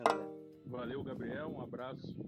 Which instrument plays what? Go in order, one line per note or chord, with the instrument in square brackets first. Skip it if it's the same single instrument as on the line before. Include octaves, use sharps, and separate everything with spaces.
[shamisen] D#3 G3